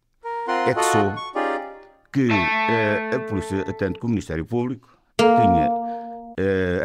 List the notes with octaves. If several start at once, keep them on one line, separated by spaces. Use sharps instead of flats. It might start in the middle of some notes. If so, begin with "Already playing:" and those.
A#4
C4 F4 A#4 F#5 C6
F4 F#4 A4 D#5 F#5
C#6
C#4 D#4 F4 G4 G#4 D5
A4 E5 A5
A#3